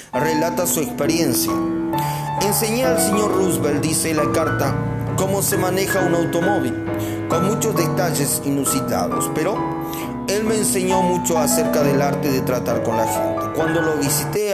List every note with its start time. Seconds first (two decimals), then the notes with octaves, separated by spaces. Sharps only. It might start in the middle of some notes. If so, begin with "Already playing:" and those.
0.13 C#2 B2 A5
0.28 A5
0.58 C#2 B2
1.03 B1 A2 E3
1.48 B1 A2 E3 C#6
1.93 D2 D3 A5
2.26 A5
2.38 D2 D3 G#5
2.83 F#1 F#2 E3 E5
2.98 F#5
3.13 C#6
3.27 F#1 F#2 E3
3.72 G#1 F#2 E3
4.17 G#1 F#2 E3 D6
4.32 D6
4.41 E6
4.47 F#6
4.62 G#1 F#2 D3
5.07 G#1 F#2 D3
5.51 C#2 C#3 E3 G#6
5.90 G#6
5.97 C#2 C#3 E3 F#6
6.41 A1 G#2 E3 F#6
6.86 A1 G#2 E3
7.32 F#1 E2 D3 E6
7.76 F#1 E2 D3 C#6
8.21 F#1 E2 B2
8.66 F#1 E2 B2 E6
9.10 D2 C#3 E3 D6
9.56 D2 C#3 E3 B5
10.01 C#2 B2
10.46 C#2 B2
10.90 B1 B2 A5
11.35 B1 B2 G#5
11.51 E5
11.65 D5
11.80 F#1 F#2 D3 C#5
12.25 F#1 F#2 D3
12.70 A1 G#2 E3 C#5
12.92 A5
12.99 G#5
13.07 F#5
13.15 A1 G#2 E3 E5
13.37 D6
13.60 E1 D2 D3 F#6
13.67 G#6
13.76 F#6
14.05 E1 D2 D3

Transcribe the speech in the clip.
relata su experiencia. Enseñé al señor Roosevelt, dice la carta, cómo se maneja un automóvil con muchos detalles inusitados, pero él me enseñó mucho acerca del arte de tratar con la gente. Cuando lo visité